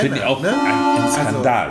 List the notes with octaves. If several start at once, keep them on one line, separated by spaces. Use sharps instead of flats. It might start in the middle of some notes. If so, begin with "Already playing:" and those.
C#4 D4 F4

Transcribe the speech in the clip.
Finde ich auch ne? ein, ein Skandal.